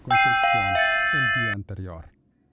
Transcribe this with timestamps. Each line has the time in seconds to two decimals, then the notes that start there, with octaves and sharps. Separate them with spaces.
0.10 G5 E6 G6 C7 D#7
0.44 F5
0.75 E5 A6 C#7 F#7